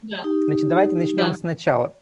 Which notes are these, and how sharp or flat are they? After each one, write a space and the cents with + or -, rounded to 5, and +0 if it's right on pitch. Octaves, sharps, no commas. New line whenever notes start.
D#4 +0 G4 +0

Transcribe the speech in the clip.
Да. Значит, давайте начнем да. сначала.